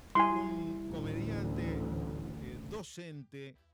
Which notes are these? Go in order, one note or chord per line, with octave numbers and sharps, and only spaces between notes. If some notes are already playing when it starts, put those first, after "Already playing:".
G3 E4 G#5 C6
A1 D2